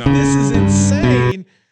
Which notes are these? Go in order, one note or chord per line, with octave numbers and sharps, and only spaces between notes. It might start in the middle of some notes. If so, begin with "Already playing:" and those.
C#3
G2
B2